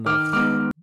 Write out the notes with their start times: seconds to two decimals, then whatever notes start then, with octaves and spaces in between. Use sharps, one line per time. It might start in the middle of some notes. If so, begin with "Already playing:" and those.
0.06 D#3 D6 F6
0.33 G#3 B3 D#4 D6 F6